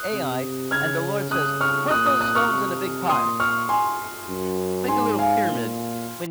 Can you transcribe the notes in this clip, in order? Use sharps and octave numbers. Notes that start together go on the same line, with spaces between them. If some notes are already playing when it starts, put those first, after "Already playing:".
Already playing: D#6 F#6
C3
C#3 F6 G#6
C#3 D#6 F#6
C#6 F6
A#2 D#6 F#6
D#6 F#6
D#6 F#6
C#6 F6
C3
A#2 C6 D#6
C#6 F6
G#5 C6
F#2
G#2 G#5 C6
F5 G#5
A#2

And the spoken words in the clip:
Ai, and the Lord says, Put those stones in a big pile. Make a little pyramid. When